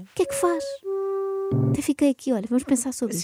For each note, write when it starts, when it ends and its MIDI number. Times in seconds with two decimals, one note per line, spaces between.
0.24 0.75 73
0.84 1.72 67
1.52 1.75 46
1.52 1.75 49